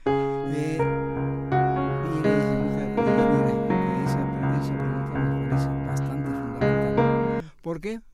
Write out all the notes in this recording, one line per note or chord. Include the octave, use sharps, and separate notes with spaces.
C#3 G#4
C#3
C#2 A#4
C#2
C#2 F#4
C#4
C#3
C#3 G#3
C#2
C#3 A#3
G#3
A#3
C#2
C#3 F#3
C#2
C#2
C#3
C#2
C#2
C#2
C#3
C#2 G#3
C#2 A#3